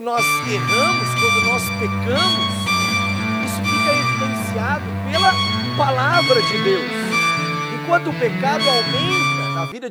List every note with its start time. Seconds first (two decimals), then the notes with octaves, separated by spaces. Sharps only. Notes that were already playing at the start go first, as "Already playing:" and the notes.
0.18 D3 D6
0.43 B2
0.68 A2 D6
0.93 B2
1.17 G2 D6
1.42 F#2
1.66 G2
1.92 G2
2.10 B2
2.16 A2 C#6
2.36 F#2
2.41 G2
2.66 F#2 D6
2.82 A2
2.91 G2
3.15 A2
3.40 G2
3.65 A2 D6
3.90 B2
4.14 A2
4.39 G2
4.65 F#2
4.79 F#2
4.88 G2
5.13 F#2 C#6
5.31 G2
5.47 A2
5.63 B2
5.88 B2
6.13 C#3 C#6
6.26 D3
6.38 E3
6.50 A3
6.62 B3
6.87 A3
7.02 F#3
7.12 E3 D6
7.37 D3
8.11 E3
8.28 F#3
8.44 A3
8.56 F#3
8.60 E3 C#6
8.86 C#3
8.96 B2
9.05 C#3
9.10 D6